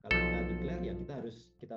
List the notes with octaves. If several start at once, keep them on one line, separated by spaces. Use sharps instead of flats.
B1 F3 A4